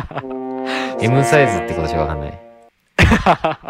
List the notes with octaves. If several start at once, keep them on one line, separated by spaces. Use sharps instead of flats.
C3
A#2
A#2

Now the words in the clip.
M サイズってこことしかわかんない。と